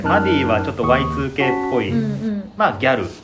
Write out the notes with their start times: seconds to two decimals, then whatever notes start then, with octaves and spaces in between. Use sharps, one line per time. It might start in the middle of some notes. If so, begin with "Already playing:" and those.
0.04 F#2 D#4 A#4 A5 F6 F#6
0.83 D#2 C#6 D#6
1.39 C#4 F#4 F#5 A5 B6
1.89 C#3